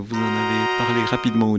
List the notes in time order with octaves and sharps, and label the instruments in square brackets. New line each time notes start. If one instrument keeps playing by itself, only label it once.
[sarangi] F#4 [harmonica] A#4 C5 D#5 [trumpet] A#5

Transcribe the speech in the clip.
vous en avez parlé rapidement au